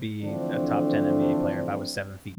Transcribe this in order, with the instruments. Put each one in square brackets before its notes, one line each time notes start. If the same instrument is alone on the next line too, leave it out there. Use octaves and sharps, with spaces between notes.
[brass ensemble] D3 E3 F3 A3 C4 D4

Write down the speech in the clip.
be a top ten NBA player if I was seven feet